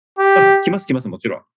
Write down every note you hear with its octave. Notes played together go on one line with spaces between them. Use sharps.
G4